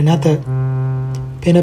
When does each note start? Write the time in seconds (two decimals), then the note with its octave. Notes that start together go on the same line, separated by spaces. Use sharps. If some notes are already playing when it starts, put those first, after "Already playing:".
0.11 C#3
0.44 C3